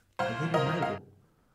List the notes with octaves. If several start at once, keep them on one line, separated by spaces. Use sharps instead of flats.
C2 C5 F5
A#2
A#4 D#5
C2
F5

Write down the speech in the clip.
Ahí hay un algo.